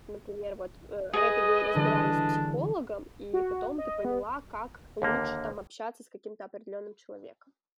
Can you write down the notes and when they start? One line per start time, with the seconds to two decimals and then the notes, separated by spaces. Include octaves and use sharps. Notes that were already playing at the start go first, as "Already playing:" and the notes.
1.13 G#4 B4 D#5 D#6
1.75 D3 E3 G3 D4
3.33 F#4
3.78 D#5
4.05 B3
5.02 D#2 D3 A#3